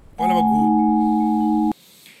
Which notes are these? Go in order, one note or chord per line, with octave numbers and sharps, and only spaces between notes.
A3 F#5 G#5
A3
D#4
A3
A3
A3
D#4